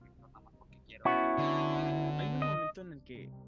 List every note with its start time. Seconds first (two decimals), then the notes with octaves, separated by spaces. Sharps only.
1.05 B3 C#4 E4 F#4
1.38 D3
2.42 D#5